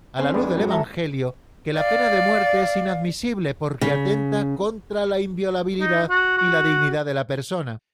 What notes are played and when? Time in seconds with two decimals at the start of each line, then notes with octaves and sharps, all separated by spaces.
0.19 C4 C#4 G#5 C6
0.34 F2 B3 D4 G#4 G5
0.57 G#2 F#3
0.70 A4 E5 A#5
1.77 D5 F5
3.81 C#3
5.81 D#4
6.10 F#4
6.38 F#4